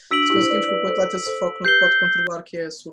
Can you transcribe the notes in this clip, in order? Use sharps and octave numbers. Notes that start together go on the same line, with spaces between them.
D4 F#4 E6 B6 D7 F#7
E4 G4
C5
B4 D5
B4 D5
A4 C5
A4 C5
G4 B4 G6 C7 G7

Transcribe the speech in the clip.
Se conseguimos que o atleta se foque no que pode controlar, que é a sua